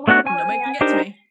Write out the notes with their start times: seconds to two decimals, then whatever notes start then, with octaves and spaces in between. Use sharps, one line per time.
0.08 A3 B3 D4 F#4 F#6
0.27 G#5
0.81 D4 D#4 G4 A#4 C5